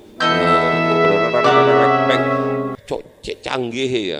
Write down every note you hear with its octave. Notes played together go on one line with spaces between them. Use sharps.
E3 B3 A4 D#5 E5 E6 G6
G#4
C3 G#3 C#4 A#4 F#5 D6